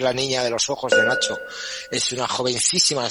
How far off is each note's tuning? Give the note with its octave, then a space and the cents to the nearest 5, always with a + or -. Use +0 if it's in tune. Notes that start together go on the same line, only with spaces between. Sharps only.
C5 -5